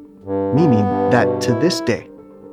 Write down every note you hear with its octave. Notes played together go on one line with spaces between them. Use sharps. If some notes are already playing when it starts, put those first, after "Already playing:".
G2
B3
G2
B2
E4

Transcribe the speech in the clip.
meaning that to this day,